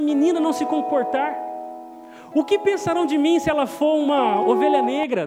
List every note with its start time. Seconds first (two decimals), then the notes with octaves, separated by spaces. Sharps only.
0.09 A3 A4
0.22 A3
0.36 B3 B4
0.64 D#4 E4 D#5
1.06 G#3
1.48 D#4
1.91 D#4
2.32 C#4 E4 E5
2.74 C#4
3.16 C#4
3.59 E4
4.00 D#4 F#5
4.08 G#5
4.17 F#4 F#5
4.36 G#5
4.42 G#3 F#4 F#5
4.84 G#3 G#4 G#5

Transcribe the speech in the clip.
menina não se comportar? O que pensarão de mim se ela for uma ovelha negra